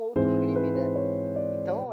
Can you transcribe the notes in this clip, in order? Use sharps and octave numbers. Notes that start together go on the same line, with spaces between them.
G#2 E3 G#3 C4 C5
B4
C5
C#5
D5